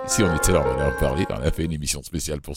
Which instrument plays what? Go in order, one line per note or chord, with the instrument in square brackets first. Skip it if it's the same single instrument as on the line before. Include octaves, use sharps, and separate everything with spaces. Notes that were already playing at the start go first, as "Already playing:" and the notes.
Already playing: [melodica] C4 [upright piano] C5
[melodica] F4
[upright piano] C5
[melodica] C#4 [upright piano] A#4
[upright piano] C5
[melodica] A4
[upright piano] C5
[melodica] C#4 [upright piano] A#4
[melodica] C5
C#4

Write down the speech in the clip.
Si on était là, on allait en parler, on a fait une émission spéciale pour